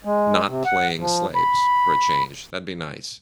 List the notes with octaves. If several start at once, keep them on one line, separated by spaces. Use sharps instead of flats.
G#3
C3
F#5
F3
B5